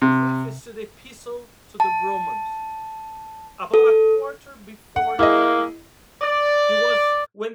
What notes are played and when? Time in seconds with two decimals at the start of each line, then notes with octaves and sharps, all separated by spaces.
0.02 C3
1.80 A5
3.74 A4
4.96 F#5
5.19 A#3 E4 G#4 D#5
6.22 D5